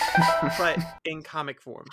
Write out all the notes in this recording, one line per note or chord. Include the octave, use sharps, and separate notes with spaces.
A5
F#5
G5
B5
E5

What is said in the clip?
but in comic form.